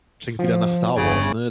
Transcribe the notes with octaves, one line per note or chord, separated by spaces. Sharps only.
F3
G1 C#3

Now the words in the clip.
klingt wieder nach Star Wars, ne?